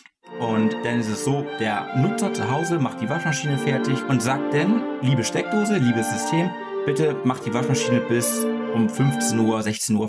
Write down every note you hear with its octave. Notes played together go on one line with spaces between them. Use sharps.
D3 F3 A#3 D4 A#5
D3 G3 D4
G5
D3 G3 A#3 F5
G5
F3 C4
G5
D3 G3 A#3 D4 G5
F4
D3 G3 C4 D4
F3 D4
F5
D3 A#3 D4 G5
A#5
G3 D4 G4
F4
D3 A#3 D4 A#4
C5
D3 A#3 D4 D5
C5
G3 A#3 D4 G5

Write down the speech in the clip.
Und dann ist es so, der Nutzer zu Hause macht die Waschmaschine fertig und sagt dann, liebe Steckdose, liebes System, bitte macht die Waschmaschine bis um 15 Uhr, 16 Uhr